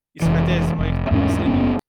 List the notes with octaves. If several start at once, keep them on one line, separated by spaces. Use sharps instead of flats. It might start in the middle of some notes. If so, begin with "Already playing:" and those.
F1 E3
F1
E2 G#2 A#3 C#4
F#1 A#2 B3 C#4